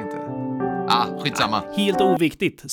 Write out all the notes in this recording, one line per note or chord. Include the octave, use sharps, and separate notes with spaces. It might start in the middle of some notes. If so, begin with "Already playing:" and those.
Already playing: D4 A4
C3
F#3 G4
D3
D4
D4
C4 F#4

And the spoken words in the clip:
inte. Ah, skitsamma. Helt oviktigt.